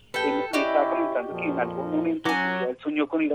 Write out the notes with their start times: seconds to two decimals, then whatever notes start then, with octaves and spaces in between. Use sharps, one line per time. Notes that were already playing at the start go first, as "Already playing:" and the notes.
0.14 A#1 G4 A4 B4 G5
0.53 C#4 E4 F#4 G4 D5 D#5
1.31 F2 A#2 F3
2.25 F#3 C#4 F#4 G#5 D6